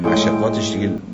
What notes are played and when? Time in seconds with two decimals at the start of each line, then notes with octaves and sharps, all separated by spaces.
0.04 A2 G#3 G#4 G5